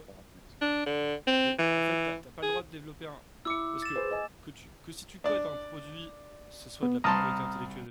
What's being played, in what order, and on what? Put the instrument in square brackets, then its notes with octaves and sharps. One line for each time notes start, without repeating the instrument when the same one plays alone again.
[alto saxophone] D4
D3
C4
E3
G#4
[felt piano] E4 C#7 [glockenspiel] D6 E6
[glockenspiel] A6 E7
[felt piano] G#4 B4 C5
D#5 G#5
[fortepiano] D4 D5
[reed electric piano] B3
[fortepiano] C2 A5 C6 [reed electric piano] A#5 D#6 F6